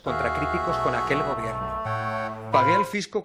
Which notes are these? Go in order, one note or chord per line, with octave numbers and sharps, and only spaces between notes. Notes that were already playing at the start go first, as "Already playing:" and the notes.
D#2 F#4 G#4 E5 F5
B1 A3
A2 C#5 F#5 G5
F4 C5 F5 B5